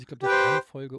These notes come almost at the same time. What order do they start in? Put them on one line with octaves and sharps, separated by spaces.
G4 B4 G5 C5